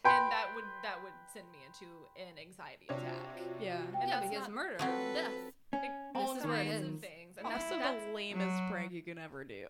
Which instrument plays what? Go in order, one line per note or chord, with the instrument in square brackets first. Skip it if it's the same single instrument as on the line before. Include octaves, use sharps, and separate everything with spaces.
[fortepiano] B4 G5 C6
[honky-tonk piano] C3 D4 C#5 [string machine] F4 F#4
[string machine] F5 [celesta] G5
[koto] F3 F#3 C4 [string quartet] A4 B4
[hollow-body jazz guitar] C#4
C4
D#3
[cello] E4
F#3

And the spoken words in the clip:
and that would that would send me into an anxiety attack. yeah. And yeah, because not- murder, death. Like, all is where it kinds of things. And that's, Also, that's the lamest prank you can ever do.